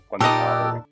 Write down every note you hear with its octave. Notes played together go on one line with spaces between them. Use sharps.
A#2 D#4 G4 D5 D#5 A5 E6 F#6